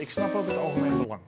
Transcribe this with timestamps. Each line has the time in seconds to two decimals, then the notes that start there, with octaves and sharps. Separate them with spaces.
0.17 C4 D#4 D5
0.48 F#3 B4 E7
0.77 C#4
0.89 D#2 F#4